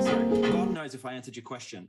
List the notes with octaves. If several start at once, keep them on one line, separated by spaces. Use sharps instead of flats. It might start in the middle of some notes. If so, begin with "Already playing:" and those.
Already playing: G3 A#3 C4
A#3
G#4
G3